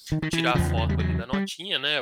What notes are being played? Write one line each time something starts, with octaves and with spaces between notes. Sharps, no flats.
D#3
D#3
E3
E2 C#3 F3
F3
G3
F#3
G3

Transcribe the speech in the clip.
tirar a foto ali da notinha, né?